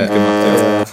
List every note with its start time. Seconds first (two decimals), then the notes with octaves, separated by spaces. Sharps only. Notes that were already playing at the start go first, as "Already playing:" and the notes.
0.08 G#2